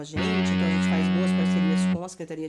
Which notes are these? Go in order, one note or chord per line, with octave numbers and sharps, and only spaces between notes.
F#2 F#3